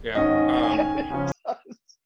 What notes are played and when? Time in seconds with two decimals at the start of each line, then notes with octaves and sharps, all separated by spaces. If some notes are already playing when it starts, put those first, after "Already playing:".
0.15 G#2 D#3 C#4 D#5
0.63 G#5
1.10 C#3 F3 C#4